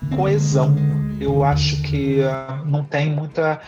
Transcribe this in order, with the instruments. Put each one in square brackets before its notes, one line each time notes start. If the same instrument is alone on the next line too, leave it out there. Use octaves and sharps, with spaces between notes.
[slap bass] D3 A#3
C4
A#3
D3
G#3
D3
D2 G#3
D2
D3
D#2
D3
D3